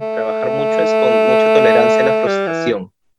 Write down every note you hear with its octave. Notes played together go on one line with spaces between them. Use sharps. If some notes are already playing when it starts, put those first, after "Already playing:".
Already playing: A3
G3
E3